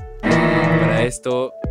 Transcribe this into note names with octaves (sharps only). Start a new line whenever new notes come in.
A#2 D#3 E3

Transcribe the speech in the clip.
Y para esto